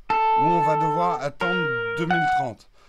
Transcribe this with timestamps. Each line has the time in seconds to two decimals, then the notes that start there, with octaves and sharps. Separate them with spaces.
0.10 A4
1.41 A#4
2.11 F#5